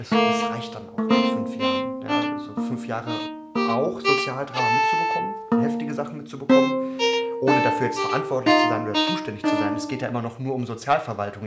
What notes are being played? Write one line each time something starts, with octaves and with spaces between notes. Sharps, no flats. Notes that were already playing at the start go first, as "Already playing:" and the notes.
A3 A#3
A3
A#3 C4
C4
D4
A#3
D#4
A#3 G4
G4
A4
A#3
C4 C5
A#4
D4 A4
G4
D#4 F4
D#4
D4 D#4